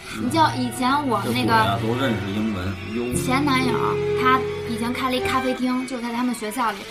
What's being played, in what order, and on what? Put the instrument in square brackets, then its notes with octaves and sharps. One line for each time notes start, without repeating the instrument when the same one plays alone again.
[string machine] A#2 F#5 A#5
[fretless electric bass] F#1 C#3 F3
[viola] G#4
G4 G5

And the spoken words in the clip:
嗯你知道以前我那个都认识英文优，前男友，他以前开了一咖啡厅，就在他们学校里。